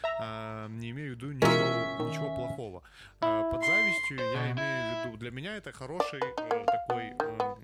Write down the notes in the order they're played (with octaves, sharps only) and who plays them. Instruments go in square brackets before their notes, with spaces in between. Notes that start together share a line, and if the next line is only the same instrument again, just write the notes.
[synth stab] E5 A#5
[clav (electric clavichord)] B2 E3 G#3 [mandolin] C#4 E5 [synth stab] F4 A#4
[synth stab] D#3
[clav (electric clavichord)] E4
[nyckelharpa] C6
[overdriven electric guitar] C5
B2
E4
[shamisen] D5
B4
D#4
A#3
F5
B3
D#3
B3